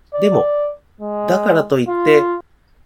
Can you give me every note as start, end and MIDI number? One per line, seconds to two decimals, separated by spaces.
0.15 0.71 74
1.01 1.70 56
1.88 2.37 65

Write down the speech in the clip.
でも、だからといって、